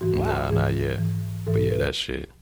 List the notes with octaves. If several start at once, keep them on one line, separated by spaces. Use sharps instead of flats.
G#2 E3 F#4
G#2 E3 G#4
G#2 E3
G#2 E3 A4
B4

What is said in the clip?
Wow. Nah, not yet. But yeah, that shit.